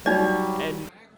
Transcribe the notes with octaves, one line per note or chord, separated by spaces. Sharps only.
F#3 G3 D#4 D5